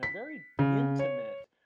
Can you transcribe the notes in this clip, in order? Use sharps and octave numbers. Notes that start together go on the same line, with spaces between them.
B6
C#3
C#5